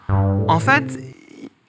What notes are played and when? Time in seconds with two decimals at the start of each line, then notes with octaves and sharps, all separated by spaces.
0.09 G2
0.38 A2
0.65 C3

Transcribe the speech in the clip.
En fait,